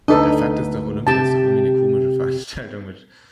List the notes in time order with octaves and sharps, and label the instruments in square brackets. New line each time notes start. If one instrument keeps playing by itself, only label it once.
[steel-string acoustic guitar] D2 B4 D#5 [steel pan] D4 D#4 A4
[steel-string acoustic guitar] C3 G4 [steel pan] A5